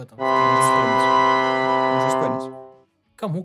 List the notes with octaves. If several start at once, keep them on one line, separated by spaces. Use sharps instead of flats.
C3 B4 B5 C6